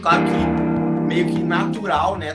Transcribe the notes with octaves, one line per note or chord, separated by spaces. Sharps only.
E3 G3 A#3 D4